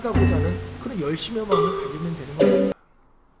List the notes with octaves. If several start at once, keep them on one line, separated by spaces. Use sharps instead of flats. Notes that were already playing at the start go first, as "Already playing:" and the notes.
A#1 F#2 D3 B3 A#6 E7
G4 G#4 B5 C#6 D6
G3 B3 C#4 G4 B4 C#5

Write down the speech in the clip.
가고자 하는 그런 열심의 마음을 가지면 되는 겁니다.